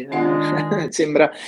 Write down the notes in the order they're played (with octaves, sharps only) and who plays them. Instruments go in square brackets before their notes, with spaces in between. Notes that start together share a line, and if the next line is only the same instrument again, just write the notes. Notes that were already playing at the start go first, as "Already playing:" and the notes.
[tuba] D#3 [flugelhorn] G#3 [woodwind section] D4 [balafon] F4 F5 F#5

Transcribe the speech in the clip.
eh, sembra,